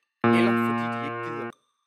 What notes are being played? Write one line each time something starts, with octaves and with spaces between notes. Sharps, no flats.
A#2